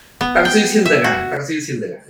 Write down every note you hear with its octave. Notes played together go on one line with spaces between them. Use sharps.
B3
G5
E5
F#4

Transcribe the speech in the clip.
打个最清楚个，打个最清楚个。